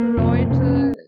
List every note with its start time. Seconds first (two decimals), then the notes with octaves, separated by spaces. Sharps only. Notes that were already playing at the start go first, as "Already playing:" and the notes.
Already playing: A#3
0.17 F2 C3
0.50 F2 C3 C#4